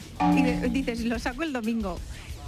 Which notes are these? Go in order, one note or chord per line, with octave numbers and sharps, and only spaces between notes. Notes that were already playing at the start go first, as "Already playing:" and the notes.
F3 D4 F#5 G#5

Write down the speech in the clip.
Y dices, lo saco el domingo.